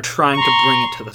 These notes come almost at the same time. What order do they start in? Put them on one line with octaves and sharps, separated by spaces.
C#6 A#5 C6